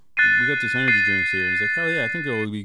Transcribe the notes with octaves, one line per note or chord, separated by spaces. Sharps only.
F#6 A6 C7 D#7
F#6 A6 C7 D#7